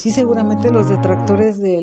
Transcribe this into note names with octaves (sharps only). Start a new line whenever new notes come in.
A#2 C#4
G#2 D#4
G2 C#4
G#2
A#2 D#4
C3
A#2 C#4
G#2
A#2
G#2
G2